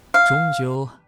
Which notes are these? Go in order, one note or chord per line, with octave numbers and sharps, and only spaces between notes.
F5